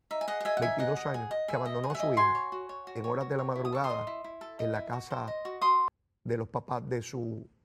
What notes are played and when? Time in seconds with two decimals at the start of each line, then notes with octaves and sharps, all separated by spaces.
0.11 D#4 E5
0.21 G#5
0.28 G#4 D#5 F#5
0.40 F#5
0.45 D#5 E5 G#5
0.57 F#5
0.62 D#4 E5 G#5
0.79 G#4 D#5 F#5
0.97 D#5
1.14 G#4
1.31 D#5
1.48 G#4 E5
1.66 D#5
1.84 G#4
1.90 F#5
1.95 D#5 E5 G#5
2.17 F#4 G#5 C6
2.35 C#5
2.52 F#4
2.69 C#5
2.87 F#4
3.04 C#5
3.21 F#4
3.39 C#5
3.56 E4
3.65 D#6
3.73 A4 C#6
3.84 C6 D#6
3.90 D#5
4.07 E4
4.24 E4
4.41 A4
4.59 D#5
4.76 E4
4.93 F#4
5.11 C5
5.28 D#5
5.45 F#4
5.61 F#4 C6 D#6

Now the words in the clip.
22 años, que abandonó a su hija en horas de la madrugada en la casa de los papás de su,